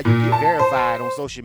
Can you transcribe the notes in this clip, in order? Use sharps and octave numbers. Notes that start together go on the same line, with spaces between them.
A#2
A5
C5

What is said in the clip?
you get verified on social